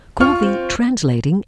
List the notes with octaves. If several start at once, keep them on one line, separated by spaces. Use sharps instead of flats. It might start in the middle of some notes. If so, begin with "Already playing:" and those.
F4 C#6 F6
C4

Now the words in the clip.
call the Translating